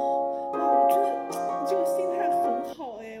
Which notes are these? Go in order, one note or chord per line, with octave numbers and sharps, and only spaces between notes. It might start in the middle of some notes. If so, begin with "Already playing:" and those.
Already playing: G#3 A#3 C#4 F4
A#3 C#4 F4 G#4 C5
G4
G4
G4
F3 A#3 D#4 G4 A#4
A#4 C#5
A#3 F4
G4 A#4